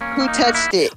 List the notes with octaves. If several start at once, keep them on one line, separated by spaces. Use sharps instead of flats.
A#3 C#4
A#3
D#4
A#3
F#4
E4